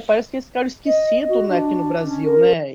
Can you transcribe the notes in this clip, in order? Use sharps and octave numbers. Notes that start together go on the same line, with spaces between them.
D#5
F#4
D4
C#4
A#4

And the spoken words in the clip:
Parece que eles ficaram esquecidos né, aqui no Brasil, né?